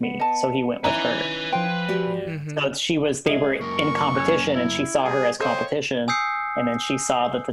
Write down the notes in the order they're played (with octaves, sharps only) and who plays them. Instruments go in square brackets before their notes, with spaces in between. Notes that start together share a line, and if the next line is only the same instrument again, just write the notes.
[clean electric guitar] B3
[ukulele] D#5 A5
[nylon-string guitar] C#4 D#4 E4 [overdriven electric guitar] B4 G#5 [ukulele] A#5
[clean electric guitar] F3 F4 C5 [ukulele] G5
[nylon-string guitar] F#4 G4 D5
[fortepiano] C#2 D#5 E5 [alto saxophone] G#4
[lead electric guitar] F#2 A#3 [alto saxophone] A#4 [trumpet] C#6
[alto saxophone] C#4 [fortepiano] E6 F#6
[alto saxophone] E4
[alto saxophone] G3 [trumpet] G#4
[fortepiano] A4 F5 G5 [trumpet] C5 [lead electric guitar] C#5 [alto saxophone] D#5
[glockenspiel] G#5 D#6 E6 G6 C7 C#7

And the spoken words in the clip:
me, so he went with her. Yeah. Mm-hmm. So she was they were in competition, and she saw her as competition, and then she saw that the